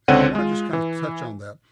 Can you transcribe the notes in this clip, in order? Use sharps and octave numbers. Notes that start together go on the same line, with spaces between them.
C#2 D3 C4 C#5 F#5 D#7
G#3 F4
E3